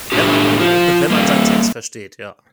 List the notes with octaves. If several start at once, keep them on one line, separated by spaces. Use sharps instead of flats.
A2 A3 D4 G4
F3 F4
G3 A#3